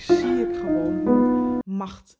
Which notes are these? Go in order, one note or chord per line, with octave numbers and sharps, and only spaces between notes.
F4
D#4
B3